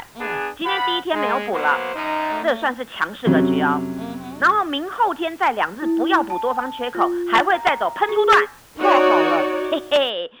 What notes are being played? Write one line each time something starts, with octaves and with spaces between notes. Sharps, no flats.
B3 D4 G#4
F3 F#5 B5
G#3
F#3 A#3 B3 C5
F#2 D#4
F2 C3 F#3 C#4
E4
A5
F4
A#5
G#4
D#4 F#4 C#5 D5